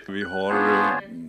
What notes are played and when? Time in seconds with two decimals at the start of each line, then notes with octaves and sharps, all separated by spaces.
0.21 F#6
0.50 B3 D4 F4 G#4 C5 C#5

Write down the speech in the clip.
Vi har eh,